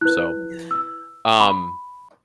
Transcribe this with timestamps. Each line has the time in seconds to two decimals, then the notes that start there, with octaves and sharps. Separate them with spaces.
0.01 E4 B4 F#6
0.71 E6
1.40 B5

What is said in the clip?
So, yeah. um,